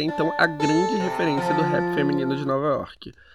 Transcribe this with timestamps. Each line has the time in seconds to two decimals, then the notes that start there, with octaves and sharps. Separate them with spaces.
0.08 D4
0.60 A4
1.00 C3
1.37 F3